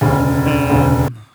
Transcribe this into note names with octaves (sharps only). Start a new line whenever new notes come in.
E1 D2 C#3
E1 D2 C#3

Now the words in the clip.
En